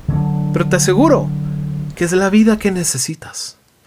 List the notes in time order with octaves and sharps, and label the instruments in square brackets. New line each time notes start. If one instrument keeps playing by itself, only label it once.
[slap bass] D3 F#3 D4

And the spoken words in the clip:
pero te aseguro que es la vida que necesitas